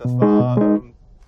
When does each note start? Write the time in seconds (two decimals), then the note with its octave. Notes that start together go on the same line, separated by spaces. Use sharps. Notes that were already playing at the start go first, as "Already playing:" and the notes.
0.05 B2
0.22 G#3 D#4
0.39 B2
0.57 G#3 D#4